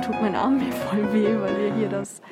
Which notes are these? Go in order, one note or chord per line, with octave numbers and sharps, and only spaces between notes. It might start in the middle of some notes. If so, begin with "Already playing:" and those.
Already playing: F2 F3 B3 F4 F#5
F3 B3 F4 G#5
F2 D#5
F3 B3 F4
D#5
C#2 C#5
C#3 F#3 B4
C#2 C#5
C#3 F#3 C#5
C#2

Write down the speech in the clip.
tut mein Arm mir voll weh, weil wir hier das